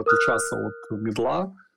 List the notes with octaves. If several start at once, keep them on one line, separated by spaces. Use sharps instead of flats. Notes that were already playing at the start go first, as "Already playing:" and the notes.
A#4 D#6 F6 F#6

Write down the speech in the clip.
отличаться от мидла,